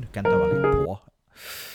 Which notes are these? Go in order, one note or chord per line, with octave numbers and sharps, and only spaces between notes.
F#1 A#4
C#3
G#4